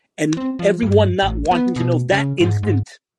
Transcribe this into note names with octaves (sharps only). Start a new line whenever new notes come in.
C4
F3
G2
A1
B3
B2
C#3
G#2
G#2